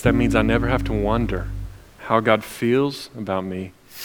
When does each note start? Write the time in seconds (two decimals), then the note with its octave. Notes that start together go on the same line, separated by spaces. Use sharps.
0.04 G1 C3 C#4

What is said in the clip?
That means I never have to wonder how God feels about me.